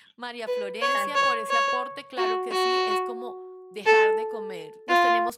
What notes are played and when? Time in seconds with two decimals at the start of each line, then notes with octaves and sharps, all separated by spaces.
0.48 B4
0.82 C#5
1.15 C#5
1.50 C#5
2.18 F#4
2.51 F#4
3.87 A4
4.89 F4